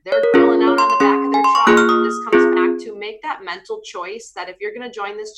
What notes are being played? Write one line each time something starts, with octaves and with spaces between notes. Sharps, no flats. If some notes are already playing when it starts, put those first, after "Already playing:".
C#5
A#4
C#4 F4 G#4
C#5
C6
C6
C#4 G#4 C6
G#5
C6
C#6
A#3 F4 G#4 F#6
F6
D#6
C4 F4 G#4